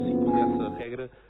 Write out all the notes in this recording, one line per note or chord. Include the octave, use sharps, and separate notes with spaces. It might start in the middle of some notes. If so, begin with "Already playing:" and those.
Already playing: F#1 F2 F3 B3
G#5